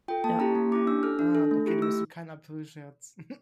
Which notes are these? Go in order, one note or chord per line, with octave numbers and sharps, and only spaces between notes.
F4 A4 G5
A#3 A5
C#4 E4 G4 A#5
A#3
C#4 E4 G4 D6
D4 E6
A4 F6
D4
A4
A3
E4 G4
A3 E6